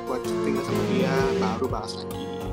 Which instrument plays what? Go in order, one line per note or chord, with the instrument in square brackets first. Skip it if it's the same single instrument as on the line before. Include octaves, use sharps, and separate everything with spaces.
[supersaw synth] A3 [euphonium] F4
[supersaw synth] A2 E3 F#3 [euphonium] G#3
[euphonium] G4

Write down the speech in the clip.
buat chatting sama dia, baru bahas lagi.